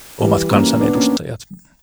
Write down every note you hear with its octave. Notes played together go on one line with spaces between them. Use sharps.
E3 G3
A#3 C#4
B3 D4
A#3 C#4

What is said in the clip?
omat kansanedustajat.